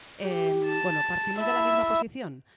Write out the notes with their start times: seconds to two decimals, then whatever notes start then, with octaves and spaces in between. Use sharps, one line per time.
0.22 G4
0.65 A5
1.37 E4 E5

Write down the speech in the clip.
eh, bueno, partimos de la misma posición.